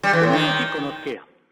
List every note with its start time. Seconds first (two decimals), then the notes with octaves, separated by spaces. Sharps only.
0.03 G3
0.13 E3
0.23 A2
0.33 D#3